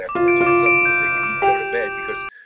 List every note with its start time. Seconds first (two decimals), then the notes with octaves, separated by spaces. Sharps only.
0.09 D6
0.15 F4
0.28 D7
0.41 F4
0.46 D6
0.66 D7
0.85 G6
1.04 D7
1.23 D6
1.42 G4 F7